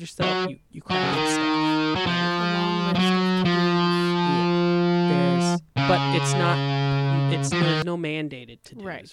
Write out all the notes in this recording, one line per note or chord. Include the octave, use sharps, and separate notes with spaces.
F#3
F#3
C#3
D#3
F#3
F3
F3
F#3
F3
C#3
F3
D#3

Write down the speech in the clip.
yourself you you craft stuff right? A long list of to dos. yeah. There's but it's not but it's no there's no mandated to do Right.